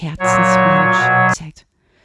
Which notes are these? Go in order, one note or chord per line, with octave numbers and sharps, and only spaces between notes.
A#2 F#3 C#5
B2 F#3